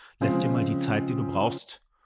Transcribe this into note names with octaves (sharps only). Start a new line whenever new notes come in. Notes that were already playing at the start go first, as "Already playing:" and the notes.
C#3 F3 G#3 C4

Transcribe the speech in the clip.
lässt dir mal die Zeit, die du brauchst,